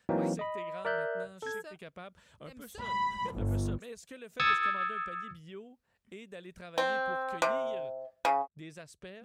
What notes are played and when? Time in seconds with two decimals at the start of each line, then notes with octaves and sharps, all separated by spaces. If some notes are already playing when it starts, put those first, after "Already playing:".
0.09 E3 F#3 A#3 C4 D#4
0.39 D#5 B5
0.85 A#4 D5 E5 F#6 G6
1.42 A4 G#6
2.81 B5
3.33 G1
4.40 D#6 E6 G#6 A6 C#7
6.78 C4
7.42 C3
8.25 C#3